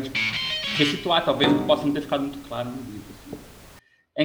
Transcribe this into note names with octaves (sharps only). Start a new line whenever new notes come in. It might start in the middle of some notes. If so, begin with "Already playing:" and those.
A2
D#2 C6
D#5
G#3 C#5
D3
G2 B2 D3 F#3 D4 D#4